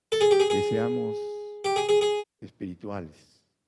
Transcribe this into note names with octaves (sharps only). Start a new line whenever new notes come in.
A4
G#4
G4
G#4
G#4
G4
G#4
G#4
G#4